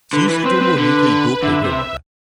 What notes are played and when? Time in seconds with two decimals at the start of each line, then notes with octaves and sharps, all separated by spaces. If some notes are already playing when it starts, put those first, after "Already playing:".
0.12 D3 B4
0.29 E3
0.46 C4
0.61 C4
0.78 D3
1.43 D3 E5
1.64 C3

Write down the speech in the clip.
其实周末你可以多陪陪我的，